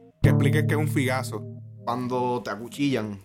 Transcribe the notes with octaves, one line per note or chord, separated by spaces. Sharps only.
A2 D3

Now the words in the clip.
Que expliques que es un figazo. Cuando te acuchillan.